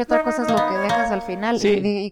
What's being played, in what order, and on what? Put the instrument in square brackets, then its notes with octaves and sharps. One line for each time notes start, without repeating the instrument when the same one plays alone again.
[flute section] D#4
D#4
D#4
[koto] A#3
[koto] B3 [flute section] D#4
[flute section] C#5
[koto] A#3 [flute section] C#5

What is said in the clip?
y otra cosa es lo que dejas al final. Y,